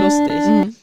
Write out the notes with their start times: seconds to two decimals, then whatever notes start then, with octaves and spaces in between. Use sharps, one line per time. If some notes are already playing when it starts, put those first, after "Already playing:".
Already playing: D4
0.30 D4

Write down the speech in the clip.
lustig. Mhm.